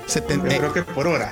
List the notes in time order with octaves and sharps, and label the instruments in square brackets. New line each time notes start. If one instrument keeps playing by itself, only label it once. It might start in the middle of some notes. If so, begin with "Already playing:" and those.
Already playing: [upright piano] A4
[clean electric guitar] A#3
F#3
[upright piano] F4
[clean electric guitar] D4 [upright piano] F#4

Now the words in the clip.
Seten- Yo eh, creo que por hora.